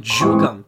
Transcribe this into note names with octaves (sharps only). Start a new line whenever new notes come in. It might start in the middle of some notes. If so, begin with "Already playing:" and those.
C6
A2 E3 G#3 C4 C#6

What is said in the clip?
juke them.